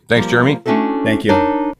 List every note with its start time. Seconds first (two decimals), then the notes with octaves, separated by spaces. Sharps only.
0.16 F3 G3 A#3
0.66 A3 C#4 D4 E4 F#4 A4
1.29 D4 D#4 A#4 C#5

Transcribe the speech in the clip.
Thanks, Jeremy. Thank you.